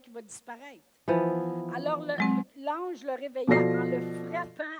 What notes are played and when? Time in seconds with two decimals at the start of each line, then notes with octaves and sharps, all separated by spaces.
1.08 E3 F3 B3
2.18 F#3 G#3 C4
3.48 B2 F3 A4 D5 A#6 C7